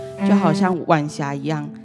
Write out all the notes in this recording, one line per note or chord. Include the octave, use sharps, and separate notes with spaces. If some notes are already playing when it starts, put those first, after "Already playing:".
G3